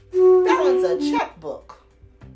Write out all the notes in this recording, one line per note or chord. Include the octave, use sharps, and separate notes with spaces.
F#4
E4
F#4
D4